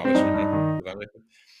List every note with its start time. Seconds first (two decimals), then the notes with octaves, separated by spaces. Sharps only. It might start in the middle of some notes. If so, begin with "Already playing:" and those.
0.05 C4
0.15 G2 D#4
0.34 G2
0.53 D#3